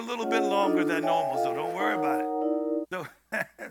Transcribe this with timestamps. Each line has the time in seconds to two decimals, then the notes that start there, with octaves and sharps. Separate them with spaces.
0.22 C#4 F4 G#4 C#5 D#5 F#5
0.62 D4 D#4 F4 A4 D#5
1.03 C#5 D#5 E5 G5 G#5
1.34 F4 A4 D#5 F5
1.79 D#4 A#4 C#5 F#5 A#5
2.41 D#4 E4 A#4 D5